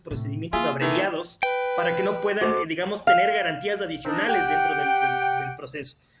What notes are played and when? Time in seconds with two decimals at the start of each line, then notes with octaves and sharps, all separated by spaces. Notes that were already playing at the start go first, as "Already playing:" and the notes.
0.11 A2 C3
0.53 A#3 F4 G#4 E5 G#5
0.81 D#3 E3 A4
1.43 B4 G5
2.41 F#4 A4 C5 D6
3.07 F5
4.04 C4 D4 D#4
4.27 G4 F#5 G5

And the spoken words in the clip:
procedimientos abreviados para que no puedan, eh, digamos, tener garantías adicionales dentro del, proceso.